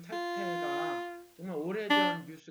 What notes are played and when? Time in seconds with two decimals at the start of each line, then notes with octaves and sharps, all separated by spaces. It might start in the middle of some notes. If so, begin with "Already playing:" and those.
0.12 F4
1.90 D4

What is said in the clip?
탈퇴가 정말 오래전 뉴스